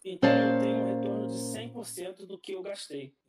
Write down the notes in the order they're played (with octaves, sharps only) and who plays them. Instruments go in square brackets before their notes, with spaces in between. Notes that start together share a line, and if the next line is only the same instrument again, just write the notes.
[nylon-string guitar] A#2 C#4 C5 D5 F5 A5